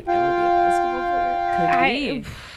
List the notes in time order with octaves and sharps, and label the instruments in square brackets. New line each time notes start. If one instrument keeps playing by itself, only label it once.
[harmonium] F4 F5 G5